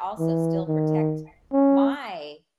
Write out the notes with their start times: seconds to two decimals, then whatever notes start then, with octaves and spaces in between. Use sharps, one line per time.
0.19 E3
0.68 D#3
1.53 C#4